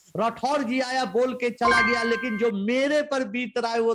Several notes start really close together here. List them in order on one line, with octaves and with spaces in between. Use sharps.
C6 C#7 G6 D6 C7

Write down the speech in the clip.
राठौर जी आया, बोल के चला गया, लेकिन जो मेरे पर बीत रहा है, वो